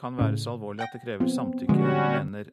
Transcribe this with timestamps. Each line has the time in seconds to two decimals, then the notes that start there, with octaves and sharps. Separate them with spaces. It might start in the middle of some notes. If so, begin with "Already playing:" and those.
0.19 A2 C#3
0.79 F#5 G5 A#6
1.20 F3 B3 C4
1.69 B2 D3 F3 G3 G#3 C#4 F#4